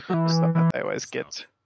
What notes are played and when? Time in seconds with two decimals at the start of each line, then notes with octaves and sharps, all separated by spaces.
0.09 F#3
0.14 E3
0.55 E3